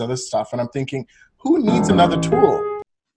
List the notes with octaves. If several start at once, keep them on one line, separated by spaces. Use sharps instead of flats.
E1
A1
G#4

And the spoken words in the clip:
other stuff, and I'm thinking, who needs another tool?